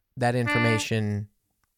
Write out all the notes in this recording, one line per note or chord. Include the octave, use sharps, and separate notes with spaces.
D4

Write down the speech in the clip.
that information